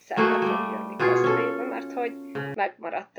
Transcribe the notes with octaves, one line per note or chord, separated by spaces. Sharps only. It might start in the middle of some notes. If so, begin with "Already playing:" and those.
A3 A#3 F#4 G#4
G3 A3
B2 F4 G#4 C#5
C#4 A4
C#3